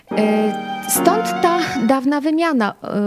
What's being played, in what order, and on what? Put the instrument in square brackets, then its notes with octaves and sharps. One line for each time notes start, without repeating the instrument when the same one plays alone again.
[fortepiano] G3 A#3 D#4 G#4 [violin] G5
[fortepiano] F#3 A#3 C#4 F4 [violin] F5
[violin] F#5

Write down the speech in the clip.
Stąd ta dawna wymiana y,